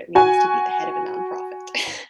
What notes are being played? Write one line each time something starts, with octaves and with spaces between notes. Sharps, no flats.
F#4 G#5